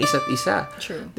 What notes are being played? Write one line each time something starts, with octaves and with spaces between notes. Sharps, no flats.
D5